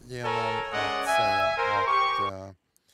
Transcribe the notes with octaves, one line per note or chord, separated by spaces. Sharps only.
A4 A#4 C#5 G#5 A#5
G#3 C#4 D5 D#5 F#5
E5 G#5
A#4 C5
G4 C#6